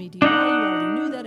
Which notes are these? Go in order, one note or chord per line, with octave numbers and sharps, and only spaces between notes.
D4 D#4 F#5